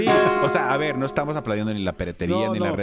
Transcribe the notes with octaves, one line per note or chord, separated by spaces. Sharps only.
G#3 F4 F#4